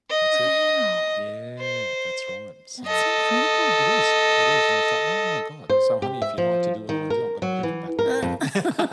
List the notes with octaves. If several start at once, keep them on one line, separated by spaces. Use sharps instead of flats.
D#5
C5
A4 D#5
C5
G4
E5
F3
D#3
A#4
F#3
E3
A#4
F2